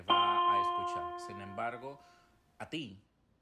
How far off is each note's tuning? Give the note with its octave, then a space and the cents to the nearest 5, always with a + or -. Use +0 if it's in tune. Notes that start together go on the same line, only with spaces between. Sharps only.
F4 +15 C6 +0